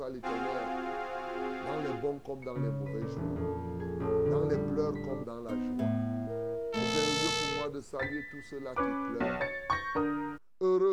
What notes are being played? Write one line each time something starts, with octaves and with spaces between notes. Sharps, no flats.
C4 F4 F#4 G#4 F5
C#7
C#3
B4
A#2
E1
F2
G#4
A1
D3
G3
B6
D4
B3 D#4 C5
A2
A#4
F2 B2 A3 A4
A6 B6
C#4 B4 D6
B1
C#5 A6 C#7
C#6 G6 A#6
D3 A#4 D#6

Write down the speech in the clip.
à l'Éternel dans les bons comme dans les mauvais jours, dans les pleurs comme dans la joie. Et c'est le lieu pour moi de saluer tous ceux-là qui pleurent. Heureux